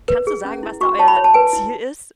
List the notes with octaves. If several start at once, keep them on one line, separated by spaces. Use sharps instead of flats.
B4
G#4
C#4
E4
F#4 C#6
C#5 A5
B5
C#5
A5
B4 G#5
E4